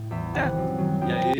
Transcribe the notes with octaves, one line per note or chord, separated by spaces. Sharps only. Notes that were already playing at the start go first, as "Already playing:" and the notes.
Already playing: A2
E2 E5
C3 D#3 F#5
F#2
D#3 F#3
F2 G5